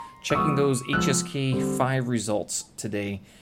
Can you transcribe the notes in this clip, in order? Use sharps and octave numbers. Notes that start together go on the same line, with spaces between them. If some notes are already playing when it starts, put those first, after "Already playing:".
Already playing: A#5 C6
E6
F3 G#3 B3 C#6 D#6
F3 G#3 B3 E6 F#6
D3 G3 C4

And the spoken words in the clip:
checking those HSK 5 results today.